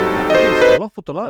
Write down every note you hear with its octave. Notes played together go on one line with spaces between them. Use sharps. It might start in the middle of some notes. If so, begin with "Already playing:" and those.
Already playing: G2 F#3 C4 D#4 F#4 G4 A4
D#5
C5
B4